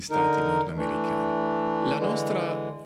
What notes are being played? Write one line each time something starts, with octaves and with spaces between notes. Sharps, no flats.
D3 D#4 A#4
E3 A3 D4
D3 E3 G#3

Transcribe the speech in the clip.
stati nordamericani. La nostra